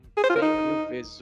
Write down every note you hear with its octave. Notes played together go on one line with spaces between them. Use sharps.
G#4
C5
F4
A#4
D#4